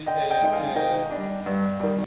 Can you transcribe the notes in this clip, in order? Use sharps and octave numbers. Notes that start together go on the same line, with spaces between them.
D3 D#5 G5
D#5 G5
G#3 D#4
F5 G#5
D#3 D#5 G5
D4
G3
G2
D#3 G3